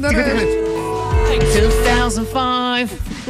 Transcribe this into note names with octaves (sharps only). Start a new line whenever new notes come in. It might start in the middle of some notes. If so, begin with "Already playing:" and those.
E4 G4 A4
F#4 A4 B4
F4 A4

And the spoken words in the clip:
нарешті. 2005.